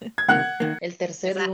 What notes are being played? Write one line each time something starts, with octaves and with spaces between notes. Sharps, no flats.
G#6
C#2 C3 D#3 A#3 F#5 F#6
D#3 A#3